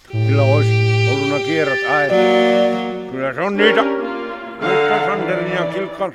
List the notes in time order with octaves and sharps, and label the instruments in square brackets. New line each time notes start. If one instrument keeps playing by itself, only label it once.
[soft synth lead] A2 [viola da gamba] G4
[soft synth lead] A6
[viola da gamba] F#3 A#3 [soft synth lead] D5
[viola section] C#4 D4 G4 A#4
A#3 F4
D3 A4 F5 F#5 A#5
E3 D5